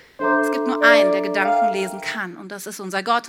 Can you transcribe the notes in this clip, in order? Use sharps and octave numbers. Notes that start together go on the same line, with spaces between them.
D4 A4 C5 E5 A#5 D6
D4 A4 D5 E5 A#5 D6
A#4 E5 F5 G5 A#5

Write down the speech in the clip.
es gibt nur einen, der Gedanken lesen kann, und das ist unser Gott.